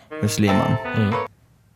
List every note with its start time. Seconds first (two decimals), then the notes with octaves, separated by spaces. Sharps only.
0.11 D#3
0.47 C3 C4 A4 A#5
0.85 B3
1.12 A3 A#3 B4 C#5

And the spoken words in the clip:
muslimene. Mm.